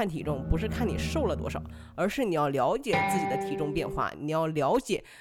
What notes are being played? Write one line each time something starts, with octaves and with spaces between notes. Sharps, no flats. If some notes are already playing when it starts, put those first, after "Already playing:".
A1 D#2
G3